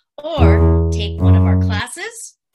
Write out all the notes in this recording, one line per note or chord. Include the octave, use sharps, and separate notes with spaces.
E2
F#2